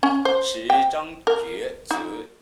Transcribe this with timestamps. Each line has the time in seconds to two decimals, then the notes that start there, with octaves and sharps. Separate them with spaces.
0.03 C#4
0.25 C5
0.70 G5
1.27 A#4
1.91 D#4